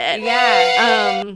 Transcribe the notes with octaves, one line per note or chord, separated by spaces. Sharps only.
B4 F5 F#5